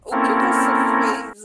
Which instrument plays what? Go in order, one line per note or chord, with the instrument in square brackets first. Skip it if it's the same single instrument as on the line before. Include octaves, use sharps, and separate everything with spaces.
[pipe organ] A#3 C4 C#4 E4 A4 A#4